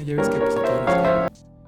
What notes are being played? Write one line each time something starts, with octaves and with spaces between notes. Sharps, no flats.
G2 G3 A#3 A#4 C#5
A#4 C#5
C#5
C5 E5
C#2 C#3 F3 C#5 F5
C5 E5